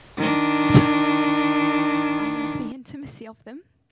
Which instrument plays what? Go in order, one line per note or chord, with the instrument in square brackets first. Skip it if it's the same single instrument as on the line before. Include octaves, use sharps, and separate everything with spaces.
[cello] D#3 D4